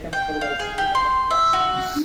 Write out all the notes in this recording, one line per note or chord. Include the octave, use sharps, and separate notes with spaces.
G5
F5
G#4
G4
C6
E5
F#4